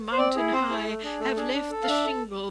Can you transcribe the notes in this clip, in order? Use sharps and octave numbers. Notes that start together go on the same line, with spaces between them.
C5
C4 D5
E4 G#4
C4 C5
E4 G#4
A3
D4 G#4
A3 A4
D4 G#4
D4
A4
F5
D4 E5
A4